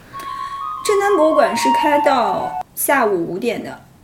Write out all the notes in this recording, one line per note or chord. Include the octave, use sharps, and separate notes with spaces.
C#6
C6
C#6
D#6
C6
C#6
C#6
C6
C#6
C6
A#5
A#5
A5
F#5
F#5
A5
F#5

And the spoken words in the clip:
镇南博物馆是开到下午五点的，